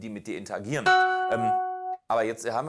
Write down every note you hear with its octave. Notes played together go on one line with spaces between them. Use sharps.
F#4 F#5 E6